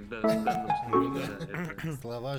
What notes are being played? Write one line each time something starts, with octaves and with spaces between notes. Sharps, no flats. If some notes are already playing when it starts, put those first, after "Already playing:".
A3 E4 A4 E5
F#5
G#5
C#4 F#4 A4 C#6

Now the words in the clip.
в, да- в данном случае, Ну да. да, это- Слова